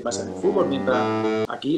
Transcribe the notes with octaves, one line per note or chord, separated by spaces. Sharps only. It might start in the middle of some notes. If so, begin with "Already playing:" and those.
G2
F#2
F#2
G2
A2
A2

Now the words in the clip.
pasa en el fútbol, mientras aquí